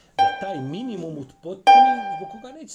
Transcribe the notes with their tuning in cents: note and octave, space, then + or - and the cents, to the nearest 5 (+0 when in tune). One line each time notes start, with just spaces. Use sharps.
G5 +10
G5 +15